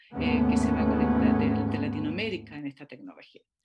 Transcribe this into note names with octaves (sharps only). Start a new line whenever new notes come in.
G#1 D#2 G#2 A3 B3 C#4